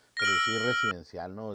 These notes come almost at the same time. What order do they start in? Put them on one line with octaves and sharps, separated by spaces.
A#6 F6 D7 F#7 E6